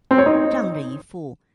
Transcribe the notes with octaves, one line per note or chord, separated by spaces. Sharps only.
C4
C#5
D#4